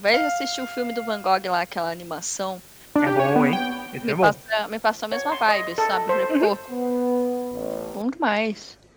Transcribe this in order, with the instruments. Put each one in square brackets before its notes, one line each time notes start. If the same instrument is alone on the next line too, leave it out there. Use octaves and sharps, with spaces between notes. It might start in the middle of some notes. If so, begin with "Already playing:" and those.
[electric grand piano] F5
[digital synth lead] D4
G4
C#5
B3
G5
[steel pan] C#5
C6
D#5
A4
C5
[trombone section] B3
A1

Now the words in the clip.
vai assistir o filme do Van Gogh lá, aquela animação. é bom, hein? Esse Me, é bom. passa, me passou a mesma vibe, sabe? Eu falei, pô, bom demais.